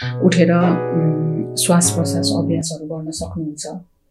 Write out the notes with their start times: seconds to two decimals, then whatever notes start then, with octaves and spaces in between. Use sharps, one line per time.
0.01 B2
0.61 D#4 F#4 G#4 B4 D5 D#5
1.83 G#2 C#4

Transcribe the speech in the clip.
उठेर श्वास प्रश्वास अभ्यासहरू गर्न सक्नुहुन्छ।